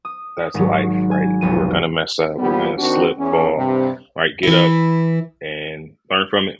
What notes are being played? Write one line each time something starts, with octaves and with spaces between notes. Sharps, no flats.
D#6
G#1 F#3
G#5
F1 B1 D#7
A#2 F3 G3 B3
D#3 C4 D4 F#4
E2 C#4
G2 C3
E3 E4